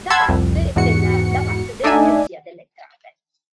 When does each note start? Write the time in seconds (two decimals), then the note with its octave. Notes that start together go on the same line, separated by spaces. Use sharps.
0.10 F#5 A5 B5 C6 E6 G#6
0.28 C2 F2
0.76 E2 G#2 F#4 C#7
1.84 A3 D4 D#4 D5 E5 G#5